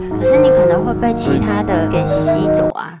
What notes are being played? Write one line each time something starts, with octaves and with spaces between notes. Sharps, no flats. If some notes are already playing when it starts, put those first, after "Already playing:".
Already playing: F#3
G#2
C5
D#3
F#3
G#2
A#3
G#2
G#2
G#2
D#3 C5
D5
D#3
E5
F#3
D#5